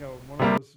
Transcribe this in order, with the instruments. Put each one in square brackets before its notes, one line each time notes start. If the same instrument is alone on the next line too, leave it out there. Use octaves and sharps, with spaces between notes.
[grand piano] C3 G3 A#3